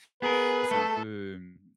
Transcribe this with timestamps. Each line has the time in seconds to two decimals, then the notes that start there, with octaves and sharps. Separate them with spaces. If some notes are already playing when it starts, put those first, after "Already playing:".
0.22 B3 G#4 A#4 B4
0.71 A3 A4